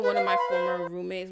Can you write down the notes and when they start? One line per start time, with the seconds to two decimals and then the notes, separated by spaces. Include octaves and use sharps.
0.03 B4
0.14 F5
0.26 C6
0.38 B5
0.50 C5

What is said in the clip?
one of my former roommates